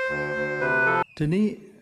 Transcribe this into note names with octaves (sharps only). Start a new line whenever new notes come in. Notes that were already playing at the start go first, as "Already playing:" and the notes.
Already playing: C5
D2
D2
C3 B4
F3 A4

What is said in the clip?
ทีนี้